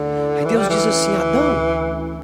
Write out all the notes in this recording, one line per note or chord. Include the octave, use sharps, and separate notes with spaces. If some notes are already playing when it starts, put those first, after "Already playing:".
Already playing: D3
E3
G3
E3